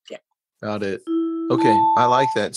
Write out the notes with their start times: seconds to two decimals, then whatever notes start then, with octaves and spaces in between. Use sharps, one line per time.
1.07 E4
1.58 A5